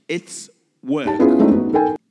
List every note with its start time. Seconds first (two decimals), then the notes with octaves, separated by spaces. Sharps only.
1.05 D#4 G4 A5
1.19 B3 C#4 E4 F4 G#4 B4
1.39 G#3 A3 C4 D4 D#4 F4
1.51 B3 D#4 F#4
1.73 D#4 A4 A#4 G5 G#5